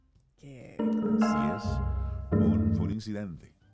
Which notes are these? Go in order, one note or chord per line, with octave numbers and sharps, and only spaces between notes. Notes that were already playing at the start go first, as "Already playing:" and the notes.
A3 D4 A#4
G#3 A3
D#5 F5 G#5 C6 E6 F6
C2 F#2
E2 G2 E3 G#3 A3 D4